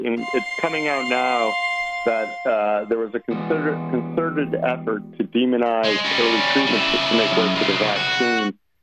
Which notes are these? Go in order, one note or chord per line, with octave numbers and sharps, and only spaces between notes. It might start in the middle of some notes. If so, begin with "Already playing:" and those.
F5 C6
E3 G3 G#3 B3 F#4
G#3
G3 C#4
C#3 E4
F#2
C2 C#3
F#4